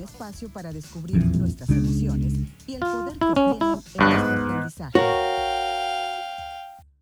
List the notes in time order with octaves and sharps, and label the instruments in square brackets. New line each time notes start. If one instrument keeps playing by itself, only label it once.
[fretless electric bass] E1 A#1 F2 E3
C#2 C#3 G#3 D4
[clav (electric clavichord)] F4
E4
C#4
E4
[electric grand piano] G1 G2 F#6
G#2 B3
[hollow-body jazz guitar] F#4 A#4 [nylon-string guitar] C#5 [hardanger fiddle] F5 G5